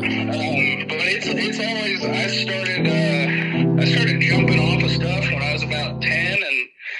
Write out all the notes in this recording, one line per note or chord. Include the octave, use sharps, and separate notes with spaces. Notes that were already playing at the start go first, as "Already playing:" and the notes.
Already playing: A2 F#3 C4
D3 G3 B3
D3 F#3 A3 C4
B2 A3 D4 A4
E3 G3 B3 D4 A4
C3 E3 B3 E4
D2 C3 E3 B3 F#4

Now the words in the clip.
Um, but it's it's always I started uh, I started jumping off of stuff when I was about ten, and